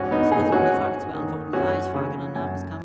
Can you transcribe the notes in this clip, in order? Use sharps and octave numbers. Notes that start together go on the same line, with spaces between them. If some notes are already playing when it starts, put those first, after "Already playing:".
Already playing: G#2 C#4 F#4
B3 D#4
D#3 D#4 G#4
C#4 F#4
G#2
D#3
F#2 C#4 F#4
C#3
F#2